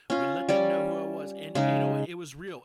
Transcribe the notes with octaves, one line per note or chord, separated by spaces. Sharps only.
C#4 F4
G3 C#4 D5
C#3 G#3 D#4